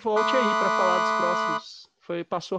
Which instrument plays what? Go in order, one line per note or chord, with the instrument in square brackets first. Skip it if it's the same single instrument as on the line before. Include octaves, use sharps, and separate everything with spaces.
[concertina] A3 B5 C6 D6 D#6 F#6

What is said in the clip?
volte aí para falar dos próximos. Foi passou